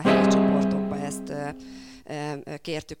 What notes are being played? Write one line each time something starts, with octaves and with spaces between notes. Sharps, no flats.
G3 C4 G#4 D#5 E5